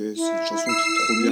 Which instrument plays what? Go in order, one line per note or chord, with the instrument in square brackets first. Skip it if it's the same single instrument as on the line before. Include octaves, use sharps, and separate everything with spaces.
[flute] E4
[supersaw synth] E6 C7